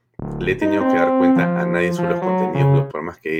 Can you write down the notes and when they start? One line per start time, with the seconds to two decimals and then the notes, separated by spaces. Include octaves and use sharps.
0.19 D1
0.61 D#4
0.80 C4
1.36 F3
1.98 F3
2.22 F#3
2.55 C#3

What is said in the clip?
le he tenido que dar cuenta a nadie sobre los contenidos los programas que he